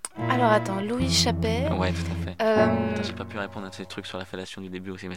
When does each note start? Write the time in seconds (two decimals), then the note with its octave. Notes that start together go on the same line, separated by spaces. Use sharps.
0.17 A#2 E4
1.00 F2 E3
2.56 F#2 A#2 C#5 E5